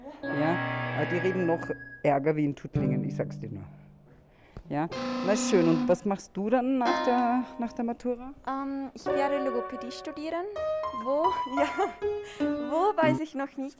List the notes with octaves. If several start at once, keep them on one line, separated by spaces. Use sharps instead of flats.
E2 B2 D#3 C#4 G#6
D3 G3
B3 C5
C4 D#4 F4
F#4 C#5 D5
D#5
C6
B5
F5
G#4
D4
C3